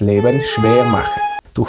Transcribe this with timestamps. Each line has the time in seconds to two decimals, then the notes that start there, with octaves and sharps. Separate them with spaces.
0.17 A4
0.52 G#4
1.01 G#5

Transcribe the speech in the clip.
Leben schwer machen. Durch